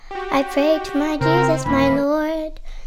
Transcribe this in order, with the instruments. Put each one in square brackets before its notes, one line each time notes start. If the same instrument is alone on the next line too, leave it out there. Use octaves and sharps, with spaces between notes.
[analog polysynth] F#4 G4
[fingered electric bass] C#3 [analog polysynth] C4 [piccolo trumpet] A#4
[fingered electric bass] D#1 D4 [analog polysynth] E3 A#3 [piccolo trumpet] B5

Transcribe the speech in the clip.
I pray to my Jesus, my Lord.